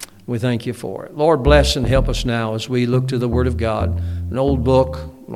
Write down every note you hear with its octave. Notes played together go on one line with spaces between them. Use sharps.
C2
G1
E1
C3
E2
F2
D#2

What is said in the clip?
We thank you for it. Lord, bless and help us now as we look to the Word of God, an old book, an